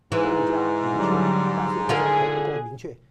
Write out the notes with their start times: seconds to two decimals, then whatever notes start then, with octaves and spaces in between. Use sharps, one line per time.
0.12 G#2 E3
0.91 D3 F#3 G3
1.89 D3 F4 G#4 A#4